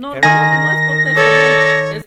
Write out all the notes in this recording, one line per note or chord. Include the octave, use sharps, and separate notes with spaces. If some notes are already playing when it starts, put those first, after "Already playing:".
D#3 G#5 A#6
A4 C#5 D5